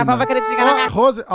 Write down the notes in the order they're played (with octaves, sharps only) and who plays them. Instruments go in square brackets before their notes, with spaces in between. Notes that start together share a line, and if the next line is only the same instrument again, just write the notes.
[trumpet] A4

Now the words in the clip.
Acabava querendo chegar oh, na minha Rose, cara.